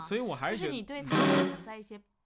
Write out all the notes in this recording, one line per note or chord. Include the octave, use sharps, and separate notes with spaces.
D#3 F#3 G3 B3 C#4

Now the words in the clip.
所以我还是就是你对他嗯会存在一些